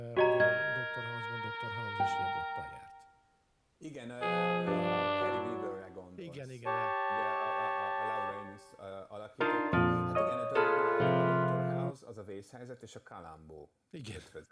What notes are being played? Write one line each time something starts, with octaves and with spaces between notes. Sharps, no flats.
F#4 G4 C#5 D#5 A#5
A#4 D#5 G#6
G5
F3 G#4
G2 D4
F#3 E4
G4 C#5 A5
D4 D#4 F4 A#4
F2 A#2 F3
C#5 D#5 D#6
A#2 F4 G#4 A4 B4
C3 F3